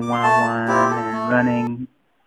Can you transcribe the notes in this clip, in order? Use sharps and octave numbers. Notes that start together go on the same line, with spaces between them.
D6
C6
A3 A5
C4 E4 G4
A4
A3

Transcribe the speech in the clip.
one on one and running.